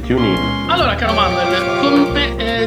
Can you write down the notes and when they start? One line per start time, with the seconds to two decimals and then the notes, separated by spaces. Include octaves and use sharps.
0.16 A#2 B3 C#4 C6
1.05 F#3 G4 C#5 G5 D6
1.44 F4
1.86 A#4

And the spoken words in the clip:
TuneIn. Allora, caro Manuel, come eh,